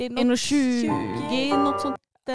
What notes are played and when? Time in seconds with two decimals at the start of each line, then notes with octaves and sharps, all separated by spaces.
0.87 C2 A5 C6
1.51 F#2 G3 F7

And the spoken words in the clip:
1,20 något sånt där.